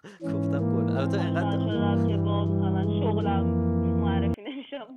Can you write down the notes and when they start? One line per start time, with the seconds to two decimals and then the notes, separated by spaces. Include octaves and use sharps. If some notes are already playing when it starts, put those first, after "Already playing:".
0.22 G#2 E3 C#4
0.60 A#3
0.98 C4
1.73 G2 E3 A#3
2.10 G3
2.48 G3
2.85 G#3
3.22 F2 E3 A#3